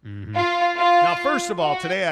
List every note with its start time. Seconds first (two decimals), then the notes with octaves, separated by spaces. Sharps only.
0.35 F4
0.77 F4
1.60 F#4